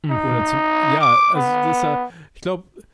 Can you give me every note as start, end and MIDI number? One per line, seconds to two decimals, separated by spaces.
0.11 0.97 63
1.01 1.31 86
1.34 2.05 59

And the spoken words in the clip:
Mhm. Oder zum, ja, also das, ich glaube,